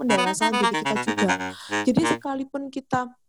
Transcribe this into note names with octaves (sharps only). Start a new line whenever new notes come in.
C#3
B3
D#4
D#4
B3
A#3
D#3
C#3
B2
G#2
G#2
F#2
F#2
G#2
A#2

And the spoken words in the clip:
mendewasakan diri kita juga. Jadi sekalipun kita